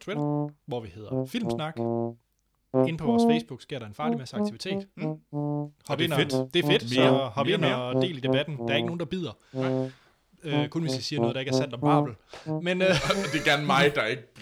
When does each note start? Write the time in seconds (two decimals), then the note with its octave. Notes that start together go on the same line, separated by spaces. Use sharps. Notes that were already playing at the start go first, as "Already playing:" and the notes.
0.14 D3
1.11 C3
1.44 A#2
1.77 A#2
2.74 C3
3.06 A#3
4.03 A#3
4.36 G#3
4.68 G3
5.00 D#3
5.33 D3
6.30 C3
6.62 D3
6.95 C3
7.60 C3
7.92 C3
8.25 C3
8.57 A#2
9.54 C3
10.52 D3
10.85 C3
11.17 A#2
11.50 C3
11.82 D3
12.47 D#3
12.79 F3
13.12 G3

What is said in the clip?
Twitter, hvor vi hedder Filmsnak. Inde på vores Facebook sker der en farlig masse aktivitet. Mm. Hop Og det er ind fedt. Det er fedt, Mere, så hop mere, ind mere. og del i debatten. Der er ikke nogen, der bider. Nej. Øh, kun hvis I siger noget, der ikke er sandt om Marvel. Men øh, Og det er gerne mig, der, ikke,